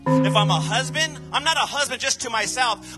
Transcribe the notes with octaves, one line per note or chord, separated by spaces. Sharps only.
D#3 C4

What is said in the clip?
If I'm a husband, I'm not a husband just to myself.